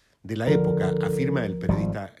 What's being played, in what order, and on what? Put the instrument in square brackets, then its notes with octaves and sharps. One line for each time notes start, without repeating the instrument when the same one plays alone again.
[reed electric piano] C#2 F3 A#4 [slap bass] D3
[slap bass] G#1 F3 G3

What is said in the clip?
de la época, afirma el periodista